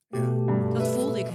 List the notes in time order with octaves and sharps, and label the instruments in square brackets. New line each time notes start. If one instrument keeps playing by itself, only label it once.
[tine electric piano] B2 G4 [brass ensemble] A3
[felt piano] G2
B4 E5